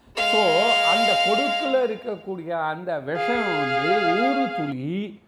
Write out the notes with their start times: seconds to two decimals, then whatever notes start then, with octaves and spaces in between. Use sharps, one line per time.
0.16 G#3 F5
3.16 G#4 F5